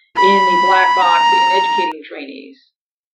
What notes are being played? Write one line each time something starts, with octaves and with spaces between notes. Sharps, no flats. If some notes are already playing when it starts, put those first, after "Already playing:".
B5
A#5